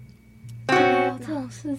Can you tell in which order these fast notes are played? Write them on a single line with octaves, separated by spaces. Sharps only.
C4 F#4 C#4